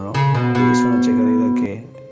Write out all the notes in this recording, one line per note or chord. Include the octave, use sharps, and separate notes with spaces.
C#3
B2
B2